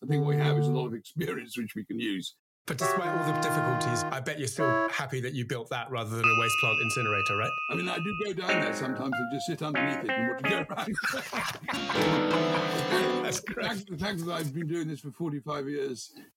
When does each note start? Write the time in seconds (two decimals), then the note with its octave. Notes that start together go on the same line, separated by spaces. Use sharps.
0.07 D3
2.81 F#4 G4 C#5 E5
3.04 D#3 F4
4.59 E4 C#5
6.24 D#6 D#7 E7
8.48 F#3 G#3 C4 D#4 C#5
9.12 F5
9.74 F#3 C#4 D#4 F4
10.09 C4
10.44 C#4 G#4 D#5
11.73 C#4 F4
11.95 D#3 G3 G#3 B3 D4 A4 A#4
12.31 E3 C4 C5 A5 B5
12.92 F#4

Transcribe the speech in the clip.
I think what we have is a lot of experience which we can use. But despite all the difficulties, I bet you're still happy that you built that rather than a waste plant incinerator, right? I mean, I do go down there sometimes and just sit underneath it and watch it go around. the, fact, That's the, fact, the fact that I've been doing this for 45 years